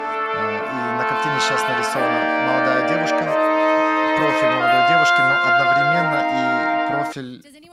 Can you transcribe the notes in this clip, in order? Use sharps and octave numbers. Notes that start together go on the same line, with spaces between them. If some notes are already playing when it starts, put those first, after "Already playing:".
Already playing: A3 D4 A4
A3 C4 F4 A4
A#3 D#4 G4 D5 G5
D#4 A4 C5 D#5
F4 C5 F5
C4 D#4 A#4 F5